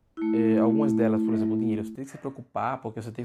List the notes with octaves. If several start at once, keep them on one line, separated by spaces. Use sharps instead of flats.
A3 E4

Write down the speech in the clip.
é, algumas delas, por exemplo, o dinheiro, você tem que se preocupar porque você tem